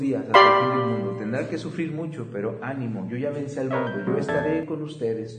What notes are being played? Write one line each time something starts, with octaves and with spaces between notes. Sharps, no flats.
G4 D5 F5 B5 C6
A#4 B4 C#5 D#5 E5
G6
C#3 F#3 G#3
E2 D4 A4 E5 G#6 A6